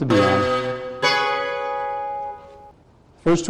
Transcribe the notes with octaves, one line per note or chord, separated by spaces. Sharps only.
B2
G#4 B4 C#5